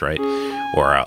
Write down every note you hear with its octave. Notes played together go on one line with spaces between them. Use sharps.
C#4 G#4
G#5